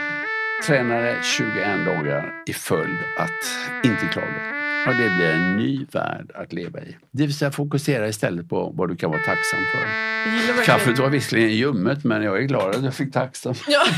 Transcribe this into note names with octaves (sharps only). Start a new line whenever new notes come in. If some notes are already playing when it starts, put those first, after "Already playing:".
Already playing: D4
A4
A3
B3
D4
E4
A4
B3
A3
A3
D4
F#4
A4
A3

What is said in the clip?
Tränare 21 dagar i följd att inte klaga. Och det blir en ny värld att leva i. Det vill säga fokusera istället på vad du kan vara tacksam för. Kaffet var visserligen ljummet men jag är glad att jag fick tacksam ja.